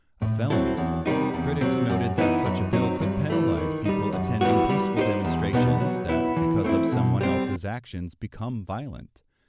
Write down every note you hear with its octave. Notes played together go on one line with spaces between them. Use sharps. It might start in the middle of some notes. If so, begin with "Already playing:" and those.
A2
F#3 C4 E4 A4
E2
C3 D#3 G3 D#4
E2
C3 F#3 C4
F#2
E3 B3 D#4
F#2
F#3 C4 D#4
G2
E3 A3
D#3
G3 D#4
F#2
E3 G3 B3 F#4
G3
D#4 G4 C5
E2
B2 G3 B3 D#4
F#3
B3 E4
E3
A3 C4 E4
B2
G3 C4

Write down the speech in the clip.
a felony. Critics noted that such a bill could penalize people attending peaceful demonstrations that, because of someone else's actions, become violent.